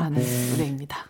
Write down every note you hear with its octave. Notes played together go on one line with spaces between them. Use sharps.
B2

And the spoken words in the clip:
라는 노래입니다.